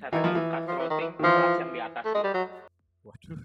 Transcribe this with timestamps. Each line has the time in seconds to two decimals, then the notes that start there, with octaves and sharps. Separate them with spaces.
0.13 D#3 E3
0.24 F3
0.35 E3
0.68 F3
0.79 E3
0.90 D#3
1.00 E3
1.19 D#3
1.23 E3 F3
2.05 A3
2.15 G#3
2.24 G3
2.34 F#3